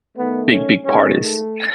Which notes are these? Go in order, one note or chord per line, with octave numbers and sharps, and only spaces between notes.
D#3 A3 B3
C#4
D#3 G#3 C#4
A3